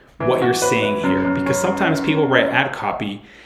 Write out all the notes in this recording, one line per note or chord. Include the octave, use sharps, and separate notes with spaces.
E3
F#4
B4
B4
F#2
F#2
C#4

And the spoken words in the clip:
what you're saying here because sometimes people write ad copy